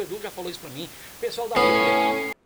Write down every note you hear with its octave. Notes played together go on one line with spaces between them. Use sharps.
A2 B3 C#4 C#5 C7